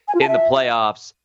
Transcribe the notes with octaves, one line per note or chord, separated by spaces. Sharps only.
G#5
F4
A5
E5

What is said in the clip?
in the playoffs.